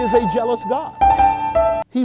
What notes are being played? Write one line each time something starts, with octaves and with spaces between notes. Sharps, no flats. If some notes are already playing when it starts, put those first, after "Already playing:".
Already playing: A5
A5
G5
A5
G5
E5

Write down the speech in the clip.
is a jealous God. He